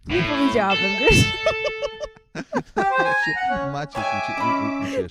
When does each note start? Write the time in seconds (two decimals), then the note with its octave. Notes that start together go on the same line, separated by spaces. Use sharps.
0.11 A2
0.71 A4
2.78 G4
2.91 C5
3.05 G#5
3.22 A#5
3.36 F#5
3.50 C#4
3.95 G#3 G4 C#5 E5 G#5 D6
4.37 C#4 D#5 B5